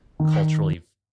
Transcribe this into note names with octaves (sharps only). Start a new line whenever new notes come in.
D#3